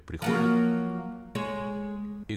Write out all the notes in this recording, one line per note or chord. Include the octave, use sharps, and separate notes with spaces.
F3 F#3 A#3
G#3 G#4 C#5